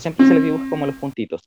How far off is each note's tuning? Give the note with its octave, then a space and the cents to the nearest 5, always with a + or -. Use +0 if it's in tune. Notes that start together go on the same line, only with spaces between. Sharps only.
C4 +40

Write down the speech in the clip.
siempre se les dibuja como los puntitos,